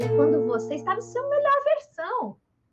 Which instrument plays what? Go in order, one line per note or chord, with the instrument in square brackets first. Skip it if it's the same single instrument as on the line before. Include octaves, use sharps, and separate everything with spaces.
[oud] A#2 A4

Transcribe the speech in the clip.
É quando você está no seu melhor versão.